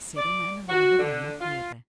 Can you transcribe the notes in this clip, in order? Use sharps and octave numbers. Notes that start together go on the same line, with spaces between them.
D5
F#4
D3
F4